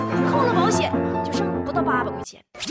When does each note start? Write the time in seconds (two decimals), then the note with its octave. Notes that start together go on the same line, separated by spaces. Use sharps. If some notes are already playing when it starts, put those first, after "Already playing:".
Already playing: A2 C6
0.12 F3 C4
0.32 A2 A#5
0.52 F3 C4
0.73 F#2 A5
0.93 F3 A#3 C#4
1.13 F#2 A5
1.34 F3 A#3 C#4
1.54 F2
1.73 C#3 A3 C4
1.93 F2 C6